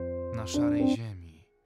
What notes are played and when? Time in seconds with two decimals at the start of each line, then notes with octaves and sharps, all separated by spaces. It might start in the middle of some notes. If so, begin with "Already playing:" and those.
Already playing: F2 C5
0.54 D4
0.80 C4